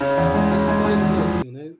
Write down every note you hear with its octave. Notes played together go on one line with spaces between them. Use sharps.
C#3
E2
G#3
C#3
G#3
G#3
E2
F3